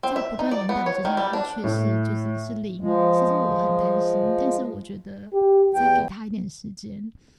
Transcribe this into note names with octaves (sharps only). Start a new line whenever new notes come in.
C4
E5
D#4
D5
B3
C#5
D#3
G3
D4
A2
F3 G#3
G4
E2 G5